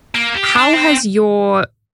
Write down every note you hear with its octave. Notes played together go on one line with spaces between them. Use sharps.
A#3
G4
D4
C4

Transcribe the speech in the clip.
How has your,